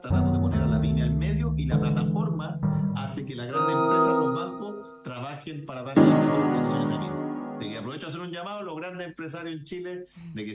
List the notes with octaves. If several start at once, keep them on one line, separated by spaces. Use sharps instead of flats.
F#2 D#3 F#3 B3
C#2 D#3 E3 A3
D3 E3 G#3
A2 D#3 G3
E3 C4 A#4 D#6
D#3 F#3 G#3 B3 D4 D#4